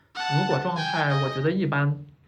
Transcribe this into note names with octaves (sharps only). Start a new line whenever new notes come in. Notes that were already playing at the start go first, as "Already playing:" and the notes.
F#5 A5
G5 G#5
D#5